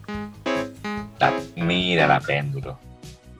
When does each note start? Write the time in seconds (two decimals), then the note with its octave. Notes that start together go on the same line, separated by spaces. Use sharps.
0.08 G#3
0.46 C4 E4 G#4 C#5
0.84 G#3
1.22 C4 E4 G#4 C#5
1.61 A2
1.99 F#3 B3 D4 F#4